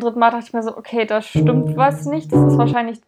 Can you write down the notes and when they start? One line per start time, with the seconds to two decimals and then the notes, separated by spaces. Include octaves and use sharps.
1.35 D3 D#3
2.32 C#3 D4 F#4 B4